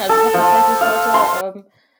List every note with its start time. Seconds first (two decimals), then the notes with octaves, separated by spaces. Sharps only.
0.09 A4
0.34 F3
0.81 F5
1.14 C6